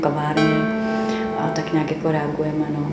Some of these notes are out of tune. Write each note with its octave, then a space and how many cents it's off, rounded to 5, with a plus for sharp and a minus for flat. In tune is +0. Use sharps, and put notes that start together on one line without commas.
A3 +0 G5 -5